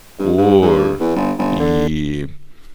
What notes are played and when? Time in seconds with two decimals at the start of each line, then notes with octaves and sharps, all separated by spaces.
0.19 G2
0.37 G2
0.62 G2
1.00 E2
1.16 G1
1.38 G1
1.59 D3